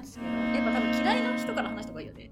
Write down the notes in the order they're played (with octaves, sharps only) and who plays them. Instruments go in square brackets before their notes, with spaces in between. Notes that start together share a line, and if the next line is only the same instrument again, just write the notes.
[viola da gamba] A#3 C4 D#4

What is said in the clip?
ですけど。やっぱ多分嫌いな人から話した方がいいよね。